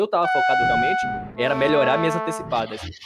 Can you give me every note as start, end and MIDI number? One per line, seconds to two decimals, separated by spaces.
0.24 1.28 78
1.37 2.54 57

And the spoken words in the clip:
eu tava focado realmente era melhorar minhas antecipadas.